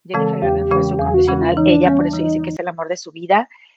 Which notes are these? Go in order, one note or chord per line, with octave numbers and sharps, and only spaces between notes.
C#3 E3 G#3 C4 A4
E2 G4
C#3 E3 G#3 C#4
E2 G#4
F#4
C#3 E3 G#3 C#4 F#4
F4
E3 D#4
D4
G3 B3 C#4
D4
E3 D#4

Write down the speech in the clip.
Jennifer Garner fue su condicional. Ella por eso dice que es el amor de su vida.